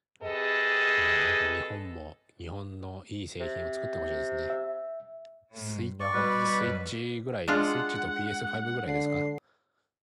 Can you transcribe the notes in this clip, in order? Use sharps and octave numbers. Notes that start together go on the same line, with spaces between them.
C3 G#4 A4 B4 D#5
C3
E5
D5 C#6
B2 G3 B4
G#3 D4 F4 F#5
D3 C7